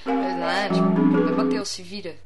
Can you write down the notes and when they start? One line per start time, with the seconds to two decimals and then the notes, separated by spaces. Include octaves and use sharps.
0.06 C4 G4 A#4 F5 G#5
0.42 D5 E5 G5
0.70 F3 G3 C#4 F#4
0.96 B3 C4 D4 G#4
1.14 G#4 B4
1.32 C4 D6